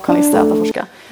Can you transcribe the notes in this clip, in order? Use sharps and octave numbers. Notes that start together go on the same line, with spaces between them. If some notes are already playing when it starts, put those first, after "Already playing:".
D4
A3